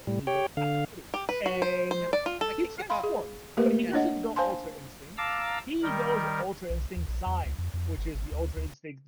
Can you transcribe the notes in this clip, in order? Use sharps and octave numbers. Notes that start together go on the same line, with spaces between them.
A2 G3
G4 C#5 G5
D3 F5
G4
B4
F#4
C5
C5
D5
F4
A4
F5 B5 C6
G#4
A3 A#3 G4 A#4 B4
D4 C#5 D#5 F#5
C5 F5 G#5 A5 C6
F5 A5 A#5 D6 E6
D#3 G3 A#4
B1
D#2
A#1
E2
C#2
F2
F2
G1
G#1
D2
D2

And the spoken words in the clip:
and he's like, "I'm ready." And Yeah, I'm gonna he kick your transforms, but he Yeah. doesn't go Ultra Instinct. He goes Ultra Instinct Sign, which is the Ultra Instinct